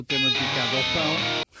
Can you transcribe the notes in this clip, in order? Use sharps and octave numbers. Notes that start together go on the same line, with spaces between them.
G#4
G2 C#3
G#3 G4
A4 D#5
G#2 C#5
A#2 D#3